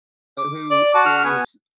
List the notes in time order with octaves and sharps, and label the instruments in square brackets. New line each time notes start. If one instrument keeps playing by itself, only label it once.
[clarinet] D6
[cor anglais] D5
[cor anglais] F#4 [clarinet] A5
[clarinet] F6
[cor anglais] B3 [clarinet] G#5